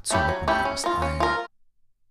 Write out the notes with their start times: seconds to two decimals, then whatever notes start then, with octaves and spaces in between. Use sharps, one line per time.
0.10 A3 C#4 E4 G4
0.29 F#3
0.48 A3 C#4 E4 G4
0.65 C#4
0.84 F4 A#4
1.02 C#4
1.20 F4 A#4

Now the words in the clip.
zurück und atmest ein